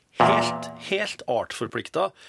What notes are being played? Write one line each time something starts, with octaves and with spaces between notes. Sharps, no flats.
E2 A#2